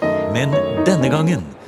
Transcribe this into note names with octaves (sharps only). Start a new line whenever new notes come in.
F#2 D#3 A3 D#5
F#2 D#3 A3 C#5
D#4
E2 D#3 G#3 C#4